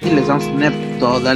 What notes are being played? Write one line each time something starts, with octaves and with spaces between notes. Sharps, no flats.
D#3 G#3 B3 F4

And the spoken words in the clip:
y les vamos a tener toda